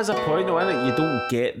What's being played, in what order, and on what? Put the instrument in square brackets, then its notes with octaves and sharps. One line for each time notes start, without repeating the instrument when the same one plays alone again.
[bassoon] B2 [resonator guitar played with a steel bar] A3 F#4
[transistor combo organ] G5 E6